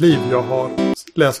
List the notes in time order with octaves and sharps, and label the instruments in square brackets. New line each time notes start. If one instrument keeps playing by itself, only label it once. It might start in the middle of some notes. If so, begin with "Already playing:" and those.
[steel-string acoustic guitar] A2 G3 C4 E4 F#4 A4
G3 C4 E4